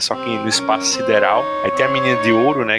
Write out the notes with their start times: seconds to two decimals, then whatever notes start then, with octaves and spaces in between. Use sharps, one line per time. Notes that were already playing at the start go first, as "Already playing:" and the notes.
0.12 C4 G4
0.53 C#4 A#4
0.93 C4 C5
1.33 D#4 C#5
1.73 C4
2.14 D#4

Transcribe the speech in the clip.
Só que no espaço sideral. Aí tem a Menina de Ouro, né?